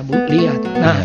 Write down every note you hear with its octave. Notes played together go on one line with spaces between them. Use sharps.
B3
B3
A3
F#3
B3